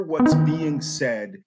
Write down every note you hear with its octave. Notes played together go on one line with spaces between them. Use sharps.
B3
D#4
D#3